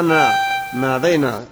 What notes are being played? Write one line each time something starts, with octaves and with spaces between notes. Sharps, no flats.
G5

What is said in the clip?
أن ما بين